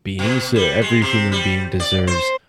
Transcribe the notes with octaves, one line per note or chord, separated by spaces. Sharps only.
B2
G3
G#3
C3
G3
D5
C5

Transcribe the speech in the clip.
beings. Every human being deserves